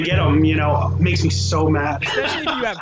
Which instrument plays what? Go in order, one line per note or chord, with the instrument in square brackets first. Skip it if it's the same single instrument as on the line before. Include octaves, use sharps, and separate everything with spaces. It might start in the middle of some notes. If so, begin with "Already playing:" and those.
[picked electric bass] F#2 C3 D#3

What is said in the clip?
get them you know makes me so mad Especially if you have